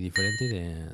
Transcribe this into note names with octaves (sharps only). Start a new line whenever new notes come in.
A#6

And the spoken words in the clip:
diferente de,